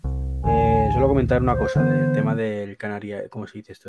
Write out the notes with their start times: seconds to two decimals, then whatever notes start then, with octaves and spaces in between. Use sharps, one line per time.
0.04 C2
0.44 A1 D2 G#5
1.52 C5
1.75 D3 E3 B3 C5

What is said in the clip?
Eh, solo comentar una cosa del tema del Canaria, ¿cómo se dice esto?